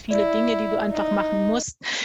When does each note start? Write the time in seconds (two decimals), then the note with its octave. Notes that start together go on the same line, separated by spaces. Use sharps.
0.11 E4 D5
0.91 D#4